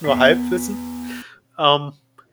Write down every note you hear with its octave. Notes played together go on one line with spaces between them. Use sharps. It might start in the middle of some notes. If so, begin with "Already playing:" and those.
E2 B6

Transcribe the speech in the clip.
nur Halbwissen. Ähm,